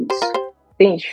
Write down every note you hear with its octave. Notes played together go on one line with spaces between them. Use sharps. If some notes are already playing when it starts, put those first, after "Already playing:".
G4 C5
F4 A#4
G4 C5